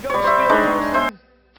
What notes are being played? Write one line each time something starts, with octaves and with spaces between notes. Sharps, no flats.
G3 C#5
C5 E5
G#3 D4 D#4 C#5
C5 E5